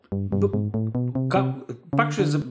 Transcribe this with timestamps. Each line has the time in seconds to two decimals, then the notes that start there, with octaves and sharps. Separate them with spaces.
0.12 G2
0.32 G2
0.53 G#2
0.74 A2
0.95 B2
1.15 C3
1.36 C3
1.93 C#3
1.99 D3
2.19 D3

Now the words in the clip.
в, как, пак ще